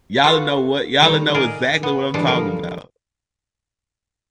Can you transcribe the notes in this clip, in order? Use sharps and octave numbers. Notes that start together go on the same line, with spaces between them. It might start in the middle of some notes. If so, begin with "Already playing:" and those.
F4 F#4 A4 B4
D#3 G3 A3 D#4 A#5
A#2 G#4 A#4 D5 D#5
B3
E3 G3 G#3 D4
D3 F3 G3 A#4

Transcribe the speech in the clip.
y'all know what y'all know exactly what I'm talking about.